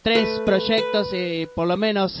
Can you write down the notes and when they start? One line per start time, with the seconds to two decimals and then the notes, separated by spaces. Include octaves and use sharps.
0.15 A3 B4
0.47 B4
0.78 B4